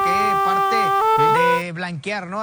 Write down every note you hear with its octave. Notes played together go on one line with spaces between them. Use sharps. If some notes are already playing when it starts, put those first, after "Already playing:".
Already playing: G4
A4
A4
B4